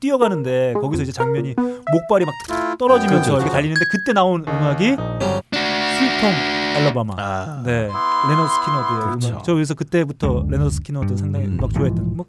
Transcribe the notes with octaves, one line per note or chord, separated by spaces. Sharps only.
A#4
G#3
F2
A#4
A#2
B3
E5
A#5
A3 E4 F4
F#2 B3 G5
C#3 F3 F#4
G#6
D#2 D#3 D#5
A#1 D#4
G1 F2 F#3 G3 C#4
D4 F#4
B3 E4 C6
F#1 D2 D3 G#3
G2
G#1
B1 G#2 E3 F3